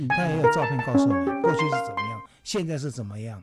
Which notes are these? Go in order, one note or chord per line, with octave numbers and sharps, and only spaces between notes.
G#5
A#4
A5
A5
C#4
C#5
G4
A#4
C6
F5
C6